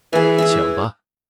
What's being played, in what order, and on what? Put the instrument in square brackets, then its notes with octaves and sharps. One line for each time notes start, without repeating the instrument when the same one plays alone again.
[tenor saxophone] E3 [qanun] G#4 G#5
[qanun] E4 G#4 E5